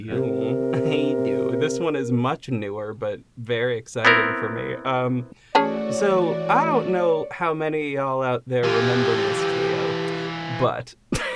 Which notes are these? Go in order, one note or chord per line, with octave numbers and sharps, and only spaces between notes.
C3 A#4
B3 C4 E4 A#4
E3 A3 C#4 F#4 G#4 C#5 D5 A5
E3 F4 G4